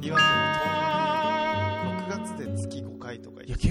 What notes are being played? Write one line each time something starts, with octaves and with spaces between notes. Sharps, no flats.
D#4 D#6 G#6 F7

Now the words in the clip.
岩手の遠野に 6月で月5回とかいや、行って。